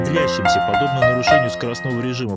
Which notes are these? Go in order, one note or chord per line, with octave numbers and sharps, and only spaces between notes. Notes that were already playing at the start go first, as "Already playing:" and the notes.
Already playing: F2 F3 C4
C5
F5
F5
D#5
F5
D#5